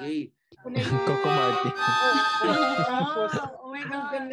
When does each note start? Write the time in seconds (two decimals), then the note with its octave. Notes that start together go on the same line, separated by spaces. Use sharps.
0.90 A#3 G4
1.22 F#4 D#6
1.77 G#5 A5 D#6 G6
2.47 C5 D#5 F5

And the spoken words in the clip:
gay. Na- Coco Martin. Oo. Tapos oh my hanggang God.